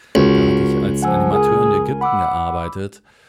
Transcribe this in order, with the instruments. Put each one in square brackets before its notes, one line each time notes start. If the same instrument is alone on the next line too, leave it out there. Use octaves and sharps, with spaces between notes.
[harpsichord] C#2 [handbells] F#4 A#4
[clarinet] F3 [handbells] F#5 G#5 E6
[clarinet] G#4 [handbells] A#4 G#5
[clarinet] F#5 [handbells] B5 D6 E6